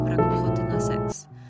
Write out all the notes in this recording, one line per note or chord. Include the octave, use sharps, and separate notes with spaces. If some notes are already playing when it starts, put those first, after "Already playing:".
Already playing: B1 A3
F3 A4
A2
G#3